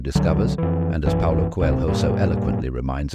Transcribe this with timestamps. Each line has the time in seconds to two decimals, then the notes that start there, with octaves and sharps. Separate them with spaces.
0.15 C2 D3 F#3
0.58 F2 E3
1.05 A#1 F#2 E3
1.60 D1 C2 C3
1.88 G2 A#2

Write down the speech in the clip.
discovers, and as Paulo Coelho so eloquently reminds